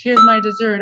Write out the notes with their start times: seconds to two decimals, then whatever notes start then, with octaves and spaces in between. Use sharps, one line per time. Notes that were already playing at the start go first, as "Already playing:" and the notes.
0.17 E6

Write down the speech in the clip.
Here's my dessert.